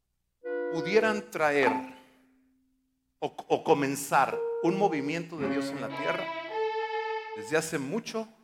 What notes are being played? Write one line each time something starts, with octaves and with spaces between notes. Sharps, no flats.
D4 F4 B4
C4 A5
A#4
C#3
E4
A4